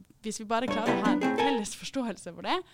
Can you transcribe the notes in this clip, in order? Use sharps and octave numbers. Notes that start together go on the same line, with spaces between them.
G2 C#5
C2 G3 B3 E4 A#5 B5
F#3 B3 D4
A2 C4 G#4
A4 A#4 G#5